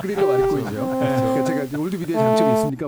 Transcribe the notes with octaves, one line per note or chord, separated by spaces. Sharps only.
G4
C4
A3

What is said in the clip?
그러니까 말이 꼬이죠. 그렇죠. 그러니까 제가 old 미디어의 장점이 있습니까?